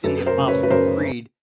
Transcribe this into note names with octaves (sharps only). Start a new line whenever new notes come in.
F#2 A4 B4
A#4 C5
C#3
B4 C#5
B4
F#2 A#4 C5